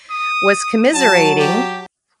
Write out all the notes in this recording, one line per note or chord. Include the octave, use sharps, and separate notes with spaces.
D#6
F#3 A5
G4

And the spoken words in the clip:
was commiserating."